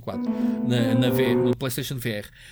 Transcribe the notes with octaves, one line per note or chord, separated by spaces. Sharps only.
B3
A3
B3
C4
B3
C3
B2